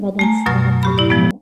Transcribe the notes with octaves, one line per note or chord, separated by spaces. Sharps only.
A3 G#5 A#5
F#2 B2 F#3 C#6 F6 A#6
A2 G4 B5
E4 D5
F3 G#3 B3